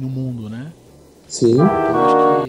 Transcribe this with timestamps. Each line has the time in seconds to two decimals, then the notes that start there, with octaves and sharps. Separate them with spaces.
1.58 E2 D#3 E4 G4
1.93 D#3 A#3 D4 F#4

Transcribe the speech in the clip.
no mundo, né? Sim, Então acho que